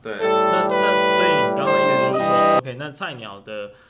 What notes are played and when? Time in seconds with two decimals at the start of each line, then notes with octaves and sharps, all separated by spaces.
0.21 A2 G3 A4
0.70 B4
1.65 C5
2.14 G2 E3 G3 D#5